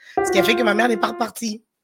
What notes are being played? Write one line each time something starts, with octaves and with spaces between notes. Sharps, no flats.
G4
F#4
F4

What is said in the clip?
Ce qui a fait que ma mère n'est pas repartie.